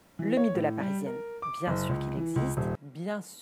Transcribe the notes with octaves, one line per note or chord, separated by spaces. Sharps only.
E3
C#5
A2
G3
A#4
D6
F#1
C#2
E3
C#2
D#1